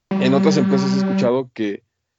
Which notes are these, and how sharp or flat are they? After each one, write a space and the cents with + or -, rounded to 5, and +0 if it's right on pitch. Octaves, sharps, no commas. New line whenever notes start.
G3 -30